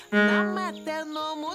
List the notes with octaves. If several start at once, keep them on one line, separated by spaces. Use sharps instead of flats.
G#3